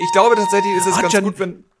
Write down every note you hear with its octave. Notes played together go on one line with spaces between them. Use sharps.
A#5